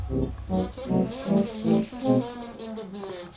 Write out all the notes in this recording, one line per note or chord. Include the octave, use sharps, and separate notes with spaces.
F#1 E2 C3
F#2 D#3 F#3
C2 B2 F#3 A3
A2 E3 G3
A2 E3 G3
B2 G#3 C4